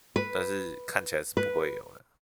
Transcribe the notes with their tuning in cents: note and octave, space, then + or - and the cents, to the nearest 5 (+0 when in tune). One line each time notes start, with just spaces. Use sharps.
B4 -5
B4 -5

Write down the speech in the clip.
但是看起来是不会有了。